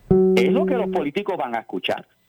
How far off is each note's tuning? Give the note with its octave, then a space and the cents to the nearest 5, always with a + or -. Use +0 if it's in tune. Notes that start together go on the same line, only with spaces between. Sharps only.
F#3 +25